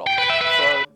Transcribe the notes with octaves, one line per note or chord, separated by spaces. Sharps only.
G5
B4
E5
B4